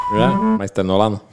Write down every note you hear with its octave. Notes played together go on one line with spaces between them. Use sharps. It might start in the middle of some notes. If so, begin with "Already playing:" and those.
Already playing: B5
E3
F#3
G3
A3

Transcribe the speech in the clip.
Ja, majster Nolan.